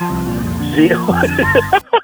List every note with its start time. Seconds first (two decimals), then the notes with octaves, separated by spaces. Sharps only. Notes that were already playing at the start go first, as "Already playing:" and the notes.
Already playing: F3 A5 C6
0.10 C2
0.26 A#2
0.43 F2
0.60 D3
0.76 A#3
0.93 F3
1.10 F2
1.26 D3
1.42 G1 A5 C6